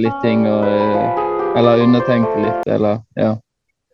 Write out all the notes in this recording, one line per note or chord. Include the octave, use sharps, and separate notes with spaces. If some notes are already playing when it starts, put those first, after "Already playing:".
C#4
G3
B4
B5
F3
G#4
G4
D5
C6
C5
A3
F4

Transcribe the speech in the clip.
litt ting og eh, Eller undertenkte litt, eller ja.